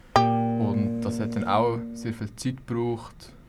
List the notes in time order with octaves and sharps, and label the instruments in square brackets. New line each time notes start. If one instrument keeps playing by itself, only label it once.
[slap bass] A#2 [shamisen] G4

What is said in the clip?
Und das hat dann auch sehr viel Zeit gebraucht